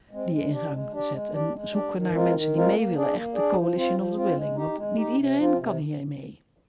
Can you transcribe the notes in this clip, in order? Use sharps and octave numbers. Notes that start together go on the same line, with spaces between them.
G#3 C4
G#3
D4 G4 D5
G#3
D4 G4 D5
G#3
D4 G4 D5
G#3
D4 G4 D5
D#3
G#3 C4 F4 A#4
D#3
G#3 C4 F4 A#4
A#3
D4 G#4 D5
A#3
D4 G#4 D5
F3
C4 F4
F3
C4 F4
G#3
D#4 G4
G#3
D#4 G4
C3
F3 C4 F4
C3